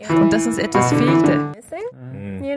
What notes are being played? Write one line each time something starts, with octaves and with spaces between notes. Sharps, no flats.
E3
B2
D3
E3
D3